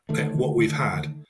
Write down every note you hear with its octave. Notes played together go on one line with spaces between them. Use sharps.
D3 D#3 A3